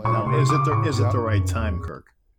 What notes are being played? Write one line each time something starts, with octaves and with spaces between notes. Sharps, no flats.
A#2 C#6
C3 C6
C#3 D6
A2 C#6
G#2
G#2
G2
F#2
E2